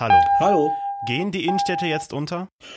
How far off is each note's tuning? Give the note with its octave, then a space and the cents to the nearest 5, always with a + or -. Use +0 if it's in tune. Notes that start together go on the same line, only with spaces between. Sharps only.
G5 +35
G5 +40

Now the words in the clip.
Hallo. Hallo. Gehen die Innenstädte jetzt unter?